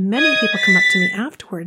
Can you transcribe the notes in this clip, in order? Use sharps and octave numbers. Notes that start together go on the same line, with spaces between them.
D#5 D#6 G#6
A6 B6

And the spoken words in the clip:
many people come up to me afterward